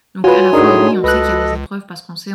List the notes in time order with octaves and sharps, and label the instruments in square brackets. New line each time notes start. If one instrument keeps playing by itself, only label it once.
[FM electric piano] F4 B4 [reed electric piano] F#4 [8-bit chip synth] C#5 G#5 C6
[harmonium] A2 G#4 [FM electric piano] D4 D#4 A#4
[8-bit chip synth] C#2 [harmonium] A4 D#5 [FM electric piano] B4 F#6